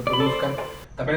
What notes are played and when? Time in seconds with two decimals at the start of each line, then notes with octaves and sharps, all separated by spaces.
0.07 D5
0.13 B5
0.20 A4
0.27 C5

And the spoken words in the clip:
produzcan. También